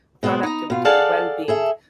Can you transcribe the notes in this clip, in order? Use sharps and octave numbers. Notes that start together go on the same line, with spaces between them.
B2 G#3 B3 C4
D#4 A#5
B2 F4
G#4 A4 D5 F5 F#5 A5
G#4 A4 E5